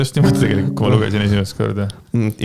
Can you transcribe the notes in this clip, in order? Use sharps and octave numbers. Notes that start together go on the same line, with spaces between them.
C#3 G3